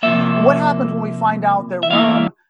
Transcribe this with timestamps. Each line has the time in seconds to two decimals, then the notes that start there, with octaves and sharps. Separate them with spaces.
0.03 C3 F3 A#3 E5
1.83 E5
1.90 E2 E3 A#3 E4 F5